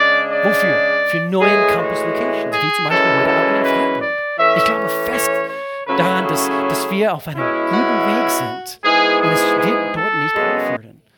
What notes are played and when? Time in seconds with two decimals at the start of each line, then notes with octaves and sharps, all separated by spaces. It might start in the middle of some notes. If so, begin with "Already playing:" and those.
Already playing: C#3 G#3 D4 D5
0.29 D5
1.41 A2 E3 G#3 G#4
1.77 F#4
2.52 G#4
2.89 F#2 E3 G#3 C#4 E4 A4
3.27 A4
3.64 B4
4.02 D5
4.38 E3 A3 C#4 E5
5.13 C#5
5.49 C#5
5.87 C#3 F#3 A3 C#4 E4 B4
6.25 G#4
7.36 B2 G#3 C#4 E4
7.73 F#4
8.84 G#2 G#3 B3 E4 G#4
9.21 G#4
9.59 G#4
9.96 A4
10.34 F#2 C#3 G#3 B3